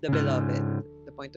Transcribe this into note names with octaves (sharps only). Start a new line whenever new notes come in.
G#2 C#3